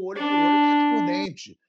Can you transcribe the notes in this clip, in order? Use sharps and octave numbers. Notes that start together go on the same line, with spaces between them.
D4